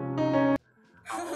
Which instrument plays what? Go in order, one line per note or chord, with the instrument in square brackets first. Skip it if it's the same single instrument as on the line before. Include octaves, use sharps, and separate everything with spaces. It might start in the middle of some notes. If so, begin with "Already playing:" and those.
Already playing: [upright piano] C3 F3 G#3 [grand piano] C#4
[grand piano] D#4
C#4